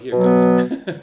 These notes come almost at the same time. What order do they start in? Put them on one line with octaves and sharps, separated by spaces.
B2 F#3 B3